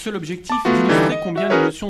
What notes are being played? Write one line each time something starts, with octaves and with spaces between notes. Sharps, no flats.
A5 D6
A3 B3 F4 F#4
D3 E3 G3 D#4 G4 A4
D#5
F#4 E5
C#4 F#4 G#4 A#4 B4 C#5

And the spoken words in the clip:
seul objectif d'illustrer combien les notions